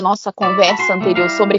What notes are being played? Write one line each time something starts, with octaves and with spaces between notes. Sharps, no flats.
E4 C#5 D5
F#4 A4 A#5 B5
F#4 G#5 C6
D2 F3 G3 A3
G3 E4 A#4 F5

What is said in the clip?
nossa conversa anterior sobre